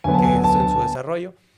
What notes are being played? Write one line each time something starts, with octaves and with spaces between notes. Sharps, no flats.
D2 D3 F#3 B3 G#5
A5
G#5
A5